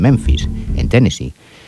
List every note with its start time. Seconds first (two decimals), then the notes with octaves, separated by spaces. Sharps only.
0.10 A3 E4
0.25 D2
0.41 D1 F2
0.67 E1 D#2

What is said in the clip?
Memphis, en Tennessee.